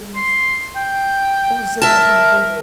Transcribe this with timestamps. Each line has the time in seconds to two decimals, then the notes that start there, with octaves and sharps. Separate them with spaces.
0.16 C6
0.76 G5
1.82 A#4 E5 A5